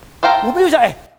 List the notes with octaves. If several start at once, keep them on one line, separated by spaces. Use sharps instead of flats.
A4 C5 F5 G5 A#5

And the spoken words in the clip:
我们又想，哎。